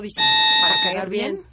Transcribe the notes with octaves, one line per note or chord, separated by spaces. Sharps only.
A5 A#6